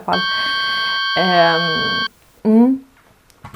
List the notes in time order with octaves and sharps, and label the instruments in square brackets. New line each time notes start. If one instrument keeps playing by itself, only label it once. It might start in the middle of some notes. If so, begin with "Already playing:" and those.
[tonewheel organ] C#6 G6